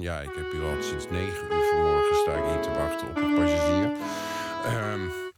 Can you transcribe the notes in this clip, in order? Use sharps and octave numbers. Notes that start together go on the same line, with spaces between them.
F#4
A2 G#3 B3
G#4
G#4
B2 A3 C#4 E4
D4
G#2 E3 B3 E4
F#4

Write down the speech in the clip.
Ja, ik heb hier al sinds negen uur vanmorgen sta ik hier te wachten op een passagier. Um,